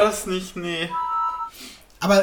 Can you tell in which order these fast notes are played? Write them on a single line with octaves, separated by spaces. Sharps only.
B5 E6 A#5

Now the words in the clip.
das nicht, nee. Aber